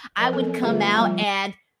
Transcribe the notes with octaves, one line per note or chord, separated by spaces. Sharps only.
F3 F#3 A#4 D#5
B3 C4 A4 A#4
C#5
D3 G3 A3 F4 G#4 B4
F3 G3 A#3 F4